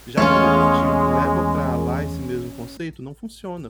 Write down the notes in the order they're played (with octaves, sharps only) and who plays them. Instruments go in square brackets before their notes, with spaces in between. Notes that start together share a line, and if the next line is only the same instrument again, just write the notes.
[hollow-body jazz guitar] E2 A3 [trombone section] G#3 [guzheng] C#4 F4 C#5